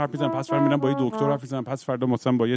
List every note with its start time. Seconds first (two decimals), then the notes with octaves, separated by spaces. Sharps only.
0.18 E4
0.49 E4
0.80 C#4
1.11 A3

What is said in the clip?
حرف می‌زنم پس فردا میرم با یه دکتر حرف می‌زنم پس فردا مثلا با یه